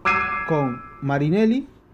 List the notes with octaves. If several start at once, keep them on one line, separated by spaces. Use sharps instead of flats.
D6 E6 G#6 C7 D#7